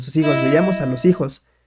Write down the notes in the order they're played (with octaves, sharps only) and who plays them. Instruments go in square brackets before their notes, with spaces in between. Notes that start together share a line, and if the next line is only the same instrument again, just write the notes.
[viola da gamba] E4 [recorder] D#5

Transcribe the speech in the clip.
sus hijos, veíamos a los hijos.